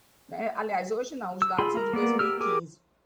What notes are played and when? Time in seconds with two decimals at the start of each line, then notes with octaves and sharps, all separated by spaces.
1.42 E6
1.58 F4 G#4 B5 C6
1.77 A#4
1.93 A#3 B3 D5
2.19 G4 E6 F6
2.40 G4 G#4 A#4 D6